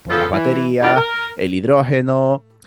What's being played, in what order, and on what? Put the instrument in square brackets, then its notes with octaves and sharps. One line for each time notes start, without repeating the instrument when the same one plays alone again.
[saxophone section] C#3 F3 B3 F4 A4
E3
E2 G2 A#2 D3 F4 D5
A#4